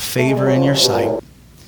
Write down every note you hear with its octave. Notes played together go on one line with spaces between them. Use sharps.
A3
G#3
G3
F#3
F3
C#3
C3
B2
A#2
A2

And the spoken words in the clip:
favor in your sight,